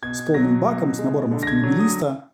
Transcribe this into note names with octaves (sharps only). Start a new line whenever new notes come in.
B2 G#6
F#3 A#6
B2
G#3
D3
A#6
G#6
F#3
D#6